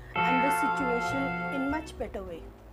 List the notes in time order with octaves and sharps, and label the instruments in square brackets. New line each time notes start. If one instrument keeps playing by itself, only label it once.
[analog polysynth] F3 F#4 [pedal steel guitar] A4 [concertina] F5